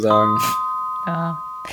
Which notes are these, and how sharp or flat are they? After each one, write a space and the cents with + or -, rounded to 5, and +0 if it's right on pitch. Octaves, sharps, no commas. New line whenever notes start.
C6 -20 D#6 +5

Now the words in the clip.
sagen. Ja.